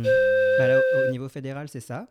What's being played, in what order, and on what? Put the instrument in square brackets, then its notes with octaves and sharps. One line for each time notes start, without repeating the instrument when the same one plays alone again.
[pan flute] C5